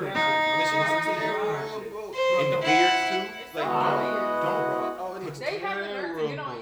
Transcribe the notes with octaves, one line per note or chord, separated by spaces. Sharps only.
D#4
C5
E4 F#5
G#3 B3 E4 F#4 D#5 F#5